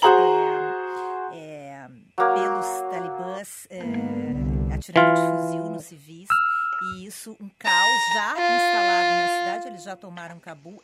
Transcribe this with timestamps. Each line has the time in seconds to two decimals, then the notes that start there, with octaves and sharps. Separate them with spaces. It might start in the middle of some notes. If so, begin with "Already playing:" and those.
0.02 F#4 G#4 C5 A#5 F#7
2.18 F#3 A#3
3.77 G#2 A#3 B3
4.33 C2 D3
4.96 E3 F4
6.30 E6 F6
7.66 A#5
8.37 F4